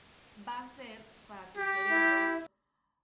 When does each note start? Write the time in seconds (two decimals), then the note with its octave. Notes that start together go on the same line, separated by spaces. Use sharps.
1.57 G4
1.90 E4